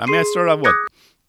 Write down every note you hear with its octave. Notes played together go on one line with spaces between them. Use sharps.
G#4 C6 C7 D#7
D6 D#6 F#6 G#6 A#6 C#7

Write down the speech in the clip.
I mean, I started off what